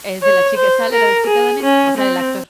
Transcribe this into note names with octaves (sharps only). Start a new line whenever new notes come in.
C#5
C5
A#4
G#4
C#4
C4